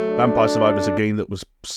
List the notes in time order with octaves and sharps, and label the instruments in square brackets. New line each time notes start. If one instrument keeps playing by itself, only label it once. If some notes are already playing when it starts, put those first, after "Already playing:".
Already playing: [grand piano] F#3 A3
[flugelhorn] D4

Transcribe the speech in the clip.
Vampire Survivors, a game that was